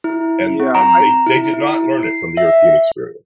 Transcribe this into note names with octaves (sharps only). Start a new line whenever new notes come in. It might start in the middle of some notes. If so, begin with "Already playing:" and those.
E4
C4
A#5
E4
E4
C7
E5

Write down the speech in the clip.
And, yeah, and I, they, they did not learn it from the European experience.